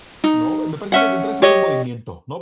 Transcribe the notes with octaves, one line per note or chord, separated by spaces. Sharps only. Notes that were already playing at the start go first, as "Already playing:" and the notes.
D#4
C#4 E5 F#5
G4 C#5 D#5